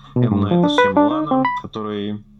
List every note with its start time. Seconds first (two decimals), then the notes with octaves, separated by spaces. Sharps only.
0.16 B2
0.32 G2
0.51 F3
0.64 D4
0.78 B4
0.97 D4
1.11 D#4
1.31 C4
1.45 B5